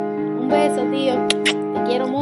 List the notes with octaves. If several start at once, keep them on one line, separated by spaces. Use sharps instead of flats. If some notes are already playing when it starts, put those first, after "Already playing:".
Already playing: D#3 G#3 F4 G#4
D#3
G#3 F4 G#4
D#3
G#3 F4 G#4
D#3
G#3 F4 G#4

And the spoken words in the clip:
Un beso, tío. Te quiero mucho.